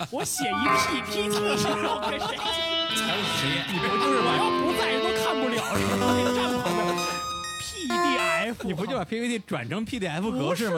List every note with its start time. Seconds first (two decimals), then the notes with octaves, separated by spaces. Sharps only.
0.37 F#5
0.52 F#2 D4 D6
0.66 E3 G#3 C4 G4 E5
1.08 G#3
2.46 E4
2.90 A3
3.09 D#2 G#2
3.23 E4 B4
3.36 C#3
3.74 G4 A5
4.15 F2 C5
4.70 A3
5.75 G2
6.01 B3
6.66 F3
6.98 D#6
7.44 A#6
7.90 F4
8.19 E5